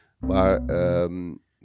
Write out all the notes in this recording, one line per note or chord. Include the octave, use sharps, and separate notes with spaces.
C2 C4
B3
C3 B3